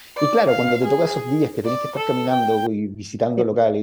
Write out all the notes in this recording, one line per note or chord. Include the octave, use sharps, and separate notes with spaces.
D5
F5
G#4
D5
A4
G5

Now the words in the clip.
Y claro, cuando te toca esos días que tenés que estar caminando y visitando locales